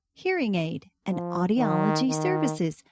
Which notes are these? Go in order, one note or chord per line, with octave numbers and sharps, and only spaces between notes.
F3
D#3
D#3